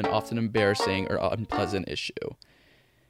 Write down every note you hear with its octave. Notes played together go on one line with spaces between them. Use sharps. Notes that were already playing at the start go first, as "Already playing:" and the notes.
A3 C#4 G5
C4
A#3 A#4 C#5
D4 F4 F#4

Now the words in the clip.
an often embarrassing or unpleasant issue.